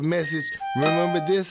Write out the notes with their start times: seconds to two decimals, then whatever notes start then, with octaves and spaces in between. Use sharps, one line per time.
0.23 A#6
0.60 G5
0.82 D#5 D#6